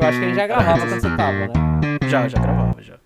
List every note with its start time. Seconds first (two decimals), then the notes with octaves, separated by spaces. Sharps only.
0.01 B2
0.59 F#2
0.75 A#2
1.03 E2
1.18 G2
1.54 D#2
1.82 D3
2.01 C3
2.36 A#1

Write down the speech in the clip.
Eu acho que a gente já gravava retros- quando você tava, né? Já, já gravava, já.